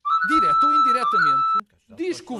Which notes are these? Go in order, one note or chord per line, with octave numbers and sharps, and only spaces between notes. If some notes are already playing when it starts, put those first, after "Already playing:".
D6
E6
F#6
E6
D6
E6
F#6
E6